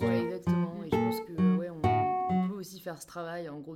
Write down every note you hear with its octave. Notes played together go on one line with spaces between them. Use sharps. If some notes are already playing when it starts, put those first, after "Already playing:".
A#2 A#4
F3
A#2 A4
F#3
A2 F#4
F#3